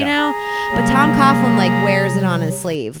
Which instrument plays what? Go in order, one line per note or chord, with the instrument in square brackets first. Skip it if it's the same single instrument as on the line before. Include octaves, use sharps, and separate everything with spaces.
[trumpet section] G#4 A#5
[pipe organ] C3 F#3 [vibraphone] G3 [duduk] A#3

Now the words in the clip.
Yeah. know. But Tom Coughlin like wears it on his sleeve.